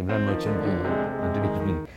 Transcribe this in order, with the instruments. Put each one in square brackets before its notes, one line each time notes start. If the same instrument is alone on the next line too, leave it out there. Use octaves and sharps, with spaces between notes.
[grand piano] C4
[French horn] D#3 [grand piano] F3
[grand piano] D3
D3
[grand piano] C3 [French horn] G#3
[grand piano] C3
[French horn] G#3
[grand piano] C3
D#3
D#3